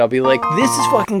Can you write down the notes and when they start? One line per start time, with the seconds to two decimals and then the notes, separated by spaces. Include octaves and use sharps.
0.24 A#3 A#5 D6
0.42 C6 D#6
0.61 A#2 A#5 D6
0.79 A5 C6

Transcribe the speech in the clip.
I'll be like, "This is fucking